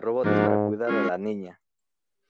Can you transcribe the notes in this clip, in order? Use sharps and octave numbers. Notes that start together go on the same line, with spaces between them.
G#2 F3 A#3 D4 F#4
G#3 C#4 F4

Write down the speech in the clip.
robot es para cuidar a la niña,